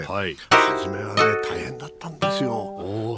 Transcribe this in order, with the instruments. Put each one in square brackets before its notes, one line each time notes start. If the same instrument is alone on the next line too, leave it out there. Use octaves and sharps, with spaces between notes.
[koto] D#4 E4 F#4 G4 A#4 C5
F#4 A4 D#5
G3